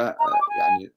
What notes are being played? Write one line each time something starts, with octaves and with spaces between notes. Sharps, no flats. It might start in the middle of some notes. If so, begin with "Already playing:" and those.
A#5
D#6
G#5
D6
G#5